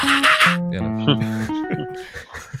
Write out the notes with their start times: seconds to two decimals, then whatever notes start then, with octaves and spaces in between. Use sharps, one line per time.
0.03 C#4
0.23 D#5
0.46 F3
0.81 A2
1.49 D#4
1.64 F#4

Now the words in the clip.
you know,